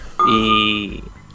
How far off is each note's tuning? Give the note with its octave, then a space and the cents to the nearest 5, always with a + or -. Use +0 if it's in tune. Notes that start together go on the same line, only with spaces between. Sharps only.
D#6 -40